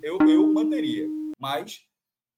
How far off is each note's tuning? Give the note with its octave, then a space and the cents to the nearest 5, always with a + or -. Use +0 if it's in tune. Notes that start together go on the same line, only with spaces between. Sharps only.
D#4 -15